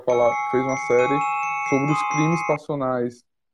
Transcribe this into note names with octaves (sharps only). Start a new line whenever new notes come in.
G#5 C#6 E6 C#7
C7
C7
C#7
G#5 C#6 E6 D#7
E7
C#7
C7
G#5 C6 D#6 D#7
C7
C#7